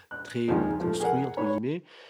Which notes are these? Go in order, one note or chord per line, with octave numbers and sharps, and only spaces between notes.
F#6
G#1 D#2 F3 G#3
G#4
F3 A3
G#4 A#4 F#5
G#2 C#5 B5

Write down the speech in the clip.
très construits, entre guillemets,